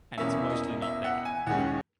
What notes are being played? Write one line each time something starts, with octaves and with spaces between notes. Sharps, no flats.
E2 B2 A#3 C#4 E5
D#5
E5
F#5
G#5
D#2 D#3 G#3 C#4 F#5